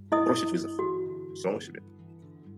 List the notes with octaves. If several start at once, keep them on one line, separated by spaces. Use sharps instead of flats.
E4 D#5 D#6
F#4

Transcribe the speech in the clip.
бросить вызов самому себе.